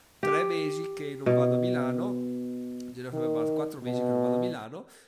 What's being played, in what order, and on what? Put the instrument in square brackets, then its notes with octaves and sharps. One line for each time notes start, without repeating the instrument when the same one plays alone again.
[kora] G4
B2
[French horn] D#3
B2